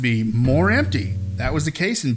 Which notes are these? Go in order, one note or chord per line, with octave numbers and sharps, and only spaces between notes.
F#2 A2